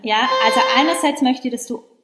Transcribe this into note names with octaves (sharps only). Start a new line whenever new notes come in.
C5 C6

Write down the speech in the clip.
Ja, also einerseits möchte ich, dass du